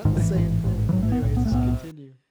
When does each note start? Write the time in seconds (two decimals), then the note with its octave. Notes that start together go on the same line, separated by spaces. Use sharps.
0.05 G#2 D#3
0.08 A1
0.15 D#3
0.20 E3
0.34 A1 G#2
0.64 A1 G#2
0.89 E3
0.92 G#2 F#3
0.97 A1
1.03 A3
1.12 B3
1.22 B1 A2
1.37 B3
1.45 A3
1.51 B1 A2 B3